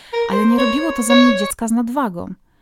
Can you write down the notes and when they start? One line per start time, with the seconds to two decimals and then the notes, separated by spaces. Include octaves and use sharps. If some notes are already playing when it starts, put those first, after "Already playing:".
0.13 A#4
0.32 C5
0.58 C#5
1.10 C#5